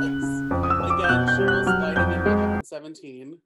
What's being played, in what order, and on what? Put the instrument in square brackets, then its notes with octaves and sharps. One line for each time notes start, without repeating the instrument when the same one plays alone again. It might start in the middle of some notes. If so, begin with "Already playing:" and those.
Already playing: [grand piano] C#3 F#6
C#3
F2
D#6
E6
F2
D6
G6
B2 F#6
G6
G3
F#6
F#3 F6
F2 G6
G#3